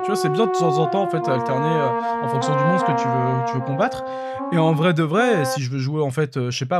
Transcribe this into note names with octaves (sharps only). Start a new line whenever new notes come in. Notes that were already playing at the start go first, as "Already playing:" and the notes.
Already playing: F#4
F#4
F4
A#3
A#3
C4
A#3
C4
C#4
C4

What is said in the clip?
Tu vois, c'est bien de temps en temps en fait alterner euh, en fonction du monstre que tu veux tu veux combattre. Et en vrai de vrai, si je veux jouer en fait, euh, je sais pas